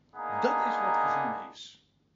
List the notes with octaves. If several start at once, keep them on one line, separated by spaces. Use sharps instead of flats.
A#3 B3 D4 D#4 G#4